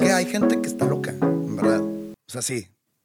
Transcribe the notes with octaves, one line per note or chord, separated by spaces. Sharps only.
B3 G#4 C#5
G#3 B3 E4 C#5
C#3 G#3 C#4 F#4
E3 C#4 G#4 B4
G#3 E4 C#5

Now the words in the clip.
que hay gente que está loca, en verdad. O sea, sí.